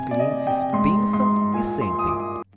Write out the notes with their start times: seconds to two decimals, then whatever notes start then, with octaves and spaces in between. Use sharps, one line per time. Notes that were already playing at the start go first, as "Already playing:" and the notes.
Already playing: C3 G#5
0.11 D5
0.19 D#5
0.33 C3
0.47 G5
0.73 G#2 C6
1.13 G#2 C6
1.54 A#2 G#5
1.81 C6
1.94 A#2 D#6
2.08 D6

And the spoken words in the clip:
clientes pensam e sentem.